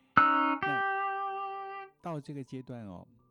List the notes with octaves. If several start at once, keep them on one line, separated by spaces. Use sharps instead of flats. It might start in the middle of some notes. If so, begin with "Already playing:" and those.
C#4 D#4 E6 F#6
G4